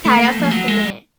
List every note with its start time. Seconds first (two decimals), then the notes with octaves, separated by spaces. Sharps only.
0.05 A3
0.17 A#3
0.28 A3
0.40 F3
0.51 F#3
0.68 G#3